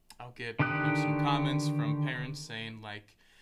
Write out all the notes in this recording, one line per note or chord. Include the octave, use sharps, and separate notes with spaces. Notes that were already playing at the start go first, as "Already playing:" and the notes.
D3 D#3 G4 D#6 F#6